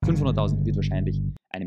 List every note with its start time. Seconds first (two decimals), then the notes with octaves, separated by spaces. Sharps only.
0.02 G1 C#3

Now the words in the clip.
500.000 wird wahrscheinlich eine